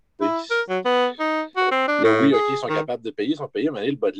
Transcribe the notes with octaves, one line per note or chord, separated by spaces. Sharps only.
E4
A#4
F#3
B3
D#4
F#4
C4
D4
A2
G#4
D#3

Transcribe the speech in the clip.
sais, là, oui, OK, ils sont capables de payer, ils sont payés, mais le bas de